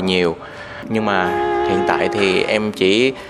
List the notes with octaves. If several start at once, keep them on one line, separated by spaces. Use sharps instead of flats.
F4 G#4